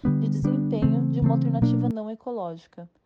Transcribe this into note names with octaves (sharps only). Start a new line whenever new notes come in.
D3 G3 B3 D4
D3 G3 B3 D4
C#3 E3 A3 C4
C#3 E3 A3 C4
B2 F#3 A#3 D4